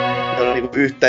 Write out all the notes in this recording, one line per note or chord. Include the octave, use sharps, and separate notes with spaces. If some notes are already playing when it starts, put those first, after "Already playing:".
Already playing: B2 B3 F#4 C#5